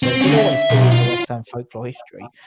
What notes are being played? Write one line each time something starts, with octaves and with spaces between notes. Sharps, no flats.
C4
D3 C#4
E5
B1
F4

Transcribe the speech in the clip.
So he'll always be in the West Ham folklore history